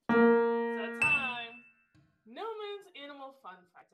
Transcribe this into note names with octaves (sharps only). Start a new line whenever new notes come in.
A#3
E7